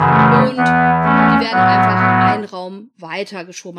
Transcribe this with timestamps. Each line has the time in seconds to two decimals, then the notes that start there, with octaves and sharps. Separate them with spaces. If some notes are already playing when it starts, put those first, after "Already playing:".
Already playing: F#2 C#3 E3
0.09 A3
0.57 E2 E3 B3
1.04 A3 C#4
1.51 A2 F#3 B3
1.98 B3